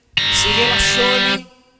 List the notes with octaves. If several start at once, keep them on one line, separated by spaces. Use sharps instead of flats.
G3 A#5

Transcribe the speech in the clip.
se relacione,